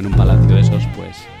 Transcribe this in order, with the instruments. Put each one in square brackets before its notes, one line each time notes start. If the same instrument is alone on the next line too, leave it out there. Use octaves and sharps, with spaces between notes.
[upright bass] A#1 E3